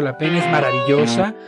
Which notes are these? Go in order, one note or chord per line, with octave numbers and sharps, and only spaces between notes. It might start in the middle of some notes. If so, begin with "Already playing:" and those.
F3
C3 F4
C#5
A#2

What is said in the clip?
la pena, es maravillosa.